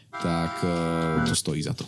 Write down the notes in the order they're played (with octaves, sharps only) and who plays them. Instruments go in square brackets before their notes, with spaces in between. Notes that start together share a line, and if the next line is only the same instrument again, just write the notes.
[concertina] E4 G4 F5
[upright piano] E1 A#3 F#6